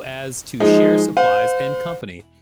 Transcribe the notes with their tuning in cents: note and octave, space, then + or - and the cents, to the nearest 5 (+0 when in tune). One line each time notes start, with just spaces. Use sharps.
F3 +0 G#3 +0 D#4 +10
C5 -30 F5 +35